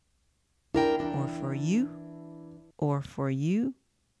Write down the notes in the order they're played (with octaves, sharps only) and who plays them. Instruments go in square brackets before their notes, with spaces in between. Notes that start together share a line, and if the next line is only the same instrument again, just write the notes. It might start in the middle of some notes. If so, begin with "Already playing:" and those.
[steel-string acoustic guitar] D4 A#4 G5 [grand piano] E4
[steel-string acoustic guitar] E3 D4